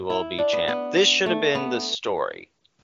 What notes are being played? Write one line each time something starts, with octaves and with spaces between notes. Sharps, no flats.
E4
D4
B3
B3
A3
B3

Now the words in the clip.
will be champ. This should have been the story.